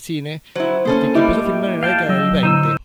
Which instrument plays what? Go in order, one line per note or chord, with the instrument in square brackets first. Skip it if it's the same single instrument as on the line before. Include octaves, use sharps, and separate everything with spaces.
[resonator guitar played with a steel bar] F#3 E4 [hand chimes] C5
[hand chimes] A#3 [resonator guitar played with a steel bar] C#4 A4 C5
[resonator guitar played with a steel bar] A2 F3 G3 [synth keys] E4 D#5 E5 [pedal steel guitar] G4
[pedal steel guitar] F5 G5 A5
[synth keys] F#3 [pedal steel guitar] D#5 G5 E6
[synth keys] D3 [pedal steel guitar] D#4 C5 E6 [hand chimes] E4 A#5